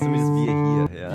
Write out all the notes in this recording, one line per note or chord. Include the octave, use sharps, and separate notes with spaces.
D3
D3